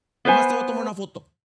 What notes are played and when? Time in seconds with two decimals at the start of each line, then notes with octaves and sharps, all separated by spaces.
0.25 B3 B4 C5 G#5